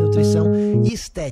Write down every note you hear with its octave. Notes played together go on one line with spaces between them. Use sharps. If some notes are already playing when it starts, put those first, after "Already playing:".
Already playing: G#2 G#4
G#3
G#3
A#2